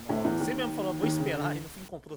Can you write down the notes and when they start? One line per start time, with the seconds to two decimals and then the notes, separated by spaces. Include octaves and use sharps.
0.09 A2 A3
0.24 E2 E3
0.40 D#2 D#3
1.03 D#2 D#3
1.19 C#3
1.34 D3